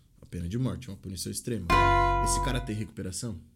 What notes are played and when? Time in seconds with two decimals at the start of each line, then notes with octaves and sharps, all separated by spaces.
1.70 F#1 F4 B4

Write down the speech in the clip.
A pena de morte é uma punição extrema. Esse cara tem recuperação?